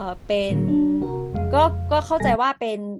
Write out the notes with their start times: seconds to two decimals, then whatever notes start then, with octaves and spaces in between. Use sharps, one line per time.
0.49 A2 D3 F#3 G#3 A#3
0.68 D4
1.01 C3 F#4 A#4
1.33 F2 C#3 G#3 F5
2.20 G#1 B2 G3 A4 G#5 A#6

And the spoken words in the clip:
เป็นก็ก็เข้าใจว่าเป็น